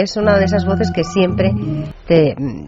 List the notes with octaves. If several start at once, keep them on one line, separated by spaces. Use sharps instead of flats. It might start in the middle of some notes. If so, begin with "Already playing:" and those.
F2 F3 F#5
D6
F2 A#2 G#3
D3 D#4